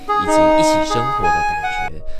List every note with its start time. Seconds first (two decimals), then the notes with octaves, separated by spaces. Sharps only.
0.08 G#4
0.27 D#4
0.90 G#4
1.23 G#5
1.63 F#5